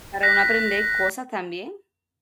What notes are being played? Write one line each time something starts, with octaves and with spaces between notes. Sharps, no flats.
F#6 A#6 B6